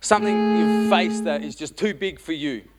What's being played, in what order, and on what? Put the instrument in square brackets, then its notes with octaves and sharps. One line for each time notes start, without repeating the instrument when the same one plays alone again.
[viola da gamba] A3 G#4